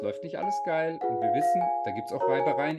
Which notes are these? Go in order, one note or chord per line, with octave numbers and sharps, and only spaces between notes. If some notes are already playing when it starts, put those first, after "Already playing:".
Already playing: D#4 G#4 C#5
G#5
F4 G#4 B4 F#5
F5
F5
G#5
F#4 A#4 C#5 A#5
G#5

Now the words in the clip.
läuft nicht alles geil und wir wissen, da gibt es auch Reibereien